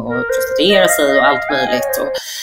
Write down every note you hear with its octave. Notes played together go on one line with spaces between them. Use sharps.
A#4
C5
D#5
D#5
F5
D#5
F5
G#5
D#5
C#5
C5